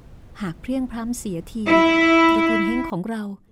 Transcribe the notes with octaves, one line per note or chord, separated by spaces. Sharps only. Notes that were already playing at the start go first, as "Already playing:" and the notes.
E4